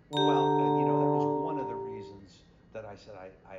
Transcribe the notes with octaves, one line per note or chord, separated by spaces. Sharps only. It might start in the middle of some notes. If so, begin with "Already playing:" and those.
D3 G4 A#5